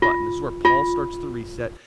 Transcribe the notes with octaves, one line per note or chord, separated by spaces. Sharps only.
F4
F4